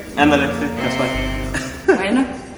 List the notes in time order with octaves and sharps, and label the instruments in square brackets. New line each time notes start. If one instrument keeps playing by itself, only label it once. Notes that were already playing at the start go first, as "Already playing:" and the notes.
[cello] F2 [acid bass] A#3
[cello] C3 C4
[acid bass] G1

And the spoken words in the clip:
Ándale, sí, casual. Bueno,